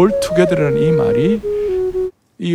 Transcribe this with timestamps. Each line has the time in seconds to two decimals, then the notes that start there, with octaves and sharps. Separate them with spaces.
0.09 C#5
0.29 D#5
0.48 C#5
0.66 A#4
1.43 G#4
1.68 F#4
1.93 F#4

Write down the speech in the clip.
together라는 이 말이 이